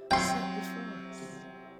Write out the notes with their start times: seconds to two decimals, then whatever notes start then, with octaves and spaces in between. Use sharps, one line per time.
0.11 F#3 C4 G5 C6